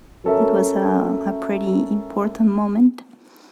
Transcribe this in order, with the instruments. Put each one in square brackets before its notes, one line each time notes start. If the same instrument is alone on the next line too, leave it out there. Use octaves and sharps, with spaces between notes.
[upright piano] F#3 C#4 A4 A#4 E5